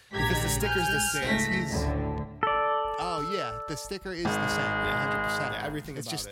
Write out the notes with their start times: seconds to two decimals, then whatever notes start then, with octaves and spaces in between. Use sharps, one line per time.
0.13 A#1 G#2 G4 A#5 G#6 B6
0.61 G#5 F6 G6
1.23 C#2 G#2 A3 A#6 B6
1.69 D2 A2 D3
2.43 A4 D5
4.25 G#1 G#3